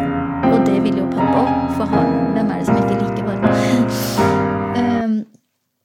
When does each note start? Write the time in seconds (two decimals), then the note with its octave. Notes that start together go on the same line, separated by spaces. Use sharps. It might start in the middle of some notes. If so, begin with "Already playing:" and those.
Already playing: F1 E2 C#3 F5
0.43 C#2 C3 F3 C4 G5
1.18 F1 F2 C#3 A#5
1.27 G#5
1.36 G5
1.47 G#5
1.92 F2 C#3 E3 A#3 G#5
2.67 C2 A#2 G3 A#3
3.43 C2 A#2 G#3 C4
4.17 G#1 G2 G3 A#3 A#5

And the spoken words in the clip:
Og det ville jo pappa òg, for han, hvem er det som ikke liker varme? Um,